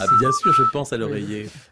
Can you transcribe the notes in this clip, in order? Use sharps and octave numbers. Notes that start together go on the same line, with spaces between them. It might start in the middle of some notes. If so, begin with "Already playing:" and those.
E6
D6
E6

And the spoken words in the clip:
Ah, bien sûr, je pense à l'oreiller.